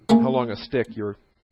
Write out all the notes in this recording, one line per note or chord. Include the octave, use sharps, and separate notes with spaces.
A3 A#3 G#4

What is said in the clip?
how long a stick you're